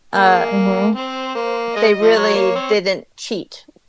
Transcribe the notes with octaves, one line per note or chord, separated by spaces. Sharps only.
A#3 G#4
C4 C5
A#3
G#3 D#5
F3
F#3 C#5
A#3
C4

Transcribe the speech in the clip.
Uh, Mhm. they really didn't cheat